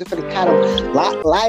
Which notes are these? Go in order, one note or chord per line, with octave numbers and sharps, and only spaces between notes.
D3 G3 B3
A#4 C5
G#3 C4 F4 G#4 C5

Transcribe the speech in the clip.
eu falei, caramba, lá, lá